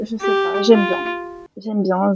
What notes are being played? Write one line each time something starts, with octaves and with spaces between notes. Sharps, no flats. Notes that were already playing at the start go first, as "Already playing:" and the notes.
G4
F4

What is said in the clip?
Je sais pas, j'aime bien. J'aime bien.